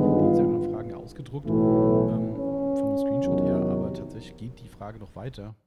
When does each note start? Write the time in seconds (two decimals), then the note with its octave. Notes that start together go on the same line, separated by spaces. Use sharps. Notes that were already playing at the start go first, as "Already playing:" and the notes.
Already playing: G1 G2 D#3 G#3 B3
0.12 F4
1.44 B1 A2 E3 A3
2.34 C#4
3.22 E2 C3 D#3 F#3